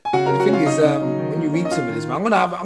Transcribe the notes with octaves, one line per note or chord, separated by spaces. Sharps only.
G#5
C#3 F#4 F#5
F#3 A#4 A#5
F#4 F#5
C#4 F4 F5
C#3 D#4 D#5
C#3
F#3
D#3
A#3
C#4
D#5
F4 F5
D#3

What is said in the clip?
The thing is, um, when you read some of this, man, I'm gonna have I'm